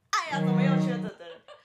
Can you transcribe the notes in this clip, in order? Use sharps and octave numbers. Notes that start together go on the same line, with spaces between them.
D#3 F#3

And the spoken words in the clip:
哎呀，怎么又缺德的人？